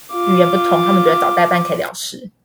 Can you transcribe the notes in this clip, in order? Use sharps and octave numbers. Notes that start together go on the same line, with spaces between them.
F4 D6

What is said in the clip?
语言不同，他们觉得找代办可以了事。